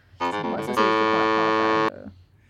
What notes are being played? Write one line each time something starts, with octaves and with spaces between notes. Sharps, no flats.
F2
G#2
F2
A2
B2
A2